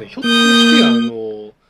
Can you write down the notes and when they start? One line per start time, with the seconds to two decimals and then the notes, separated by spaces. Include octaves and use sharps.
0.24 A#3 D#6 G6